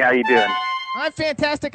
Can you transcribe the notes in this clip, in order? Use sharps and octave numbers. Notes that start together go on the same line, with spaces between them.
A5
F#5
C6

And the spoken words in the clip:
How you doing? I'm fantastic.